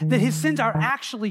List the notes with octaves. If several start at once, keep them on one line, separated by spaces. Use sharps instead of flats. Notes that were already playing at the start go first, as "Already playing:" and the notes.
Already playing: D#3
D#3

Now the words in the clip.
that his sins are actually